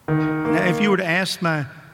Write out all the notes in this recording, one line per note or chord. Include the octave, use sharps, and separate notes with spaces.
D#3
A#3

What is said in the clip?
Now, if you were to ask my,